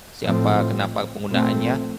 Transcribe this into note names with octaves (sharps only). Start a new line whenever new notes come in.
A2 F3 A3 C4
A#2 F3 A3 C4